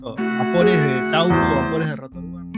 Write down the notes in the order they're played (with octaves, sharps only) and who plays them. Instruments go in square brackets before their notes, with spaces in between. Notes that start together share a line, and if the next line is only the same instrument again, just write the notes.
[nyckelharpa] E4 F#4
[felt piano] G#4
[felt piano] E2 [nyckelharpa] C5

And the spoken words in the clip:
Todo. Vapores de Taupo, vapores de Rotorua.